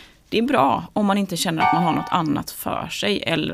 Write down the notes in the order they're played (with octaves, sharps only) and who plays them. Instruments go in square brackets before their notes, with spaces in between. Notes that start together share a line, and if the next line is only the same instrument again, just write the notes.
[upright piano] F#5 G5 A5 A#5 D6 C#7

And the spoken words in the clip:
Det är bra om man inte känner att man har något annat för sig eller